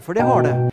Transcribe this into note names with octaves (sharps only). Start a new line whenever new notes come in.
B2 D#5 G5
B2
B2